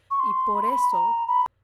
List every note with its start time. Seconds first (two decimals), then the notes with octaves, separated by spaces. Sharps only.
0.11 C#6
0.20 C6
0.55 B5
0.63 C6
0.70 B5
0.92 A#5
1.28 B5